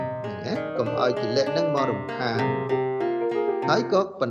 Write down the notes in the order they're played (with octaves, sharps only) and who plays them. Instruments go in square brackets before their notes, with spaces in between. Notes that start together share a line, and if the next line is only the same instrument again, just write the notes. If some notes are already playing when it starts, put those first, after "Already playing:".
Already playing: [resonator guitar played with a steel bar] C3 [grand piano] D#5
[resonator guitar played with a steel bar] G#3
[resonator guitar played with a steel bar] D#3 [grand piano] D5
[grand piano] C5
[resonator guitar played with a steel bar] D4 [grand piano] A#4
[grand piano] G#4
[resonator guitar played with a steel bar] G#3
D4
C3
A#3
[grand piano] G4
[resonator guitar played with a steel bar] C3 [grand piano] G#4
[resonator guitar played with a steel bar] C3 [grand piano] G4
[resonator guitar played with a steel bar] A#3 [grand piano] F4
[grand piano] A#4
[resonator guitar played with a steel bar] A#3 [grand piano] G#4
[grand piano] G4
[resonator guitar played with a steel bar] C3 [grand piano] F4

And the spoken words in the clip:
ហ្នឹងណាកុំឲ្យកិលេសនឹងមករំខានហើយក៏